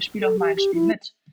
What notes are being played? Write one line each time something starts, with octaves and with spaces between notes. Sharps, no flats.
A4
G4
G4
E4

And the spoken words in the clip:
spiel doch mal ein Spiel mit.